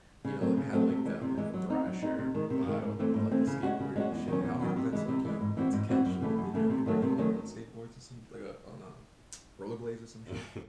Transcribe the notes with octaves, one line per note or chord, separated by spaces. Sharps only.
C#3
F#3 A3 C4
C#3
F#3 A3 C4
C3
E3 G#3
C3
E3 G#3
F#3
C4 D#4
F#3
C4 D#4
C3
D#3 G#3
C3
D#3 G#3
G#2
E3 A3 C4
G#2
E3 A3 C4
C#3
G#3 C#4 F#4
C#3
G#3 C#4 F#4
E2
D#3 F#3 C#4
E2
D#3 F#3 C#4
C3
E3 G#3
C3
E3 G#3
G#2
E3 C4 F#4
G#2
E3 C4 F#4
F#2
C#3 E3 A3
F#2
C#3 E3 A3
C3
D#3 F#3 A3 C#4
C3
D#3 F#3 A3 C#4